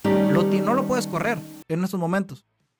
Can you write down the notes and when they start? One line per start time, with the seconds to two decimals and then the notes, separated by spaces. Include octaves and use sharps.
0.04 D#3 G3 A3 C#4 D#4 G4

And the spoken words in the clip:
No lo puedes correr en estos momentos.